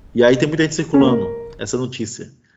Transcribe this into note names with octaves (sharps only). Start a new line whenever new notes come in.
C#4
A#3
A#4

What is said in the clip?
E aí tem muita gente circulando essa notícia.